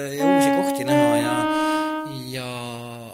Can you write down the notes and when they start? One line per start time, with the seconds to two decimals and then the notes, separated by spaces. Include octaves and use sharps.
0.20 C#4
0.88 D4
1.23 D#4